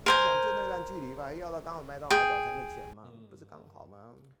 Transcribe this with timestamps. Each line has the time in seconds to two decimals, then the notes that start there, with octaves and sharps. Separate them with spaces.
0.06 A#4 C5 G#5
2.10 G#4 G5